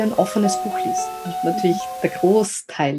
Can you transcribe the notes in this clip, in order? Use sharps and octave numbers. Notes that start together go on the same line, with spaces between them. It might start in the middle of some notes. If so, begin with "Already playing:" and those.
Already playing: C5
D#5
F#4
F#4
A4
F#5
F#5
C5
F#5